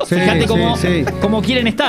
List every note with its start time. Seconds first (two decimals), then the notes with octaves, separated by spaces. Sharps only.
0.16 E2 C#3 F#3 G#5
0.65 D5
1.13 C#5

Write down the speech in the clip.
Sí, Fíjate cómo, sí. cómo quieren estar.